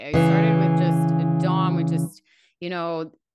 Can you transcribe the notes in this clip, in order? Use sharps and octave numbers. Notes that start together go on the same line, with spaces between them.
C#3 E3